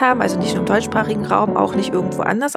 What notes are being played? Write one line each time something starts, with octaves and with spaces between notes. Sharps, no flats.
E1 C4
E4
D4
E2 D3 A3
B3
E1
E2 D3
D2
D3 F#3
D2 C4
D3 F#3